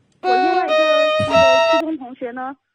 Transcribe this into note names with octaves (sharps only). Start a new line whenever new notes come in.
F#4
D#5
E5 A#5